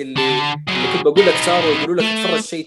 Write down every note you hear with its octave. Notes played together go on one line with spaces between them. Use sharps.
D3 A5
F#3 G#4
B3 D#4
A3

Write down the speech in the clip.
اللي اللي كنت بقول لك صاروا يقولوا لك اتفرج شيء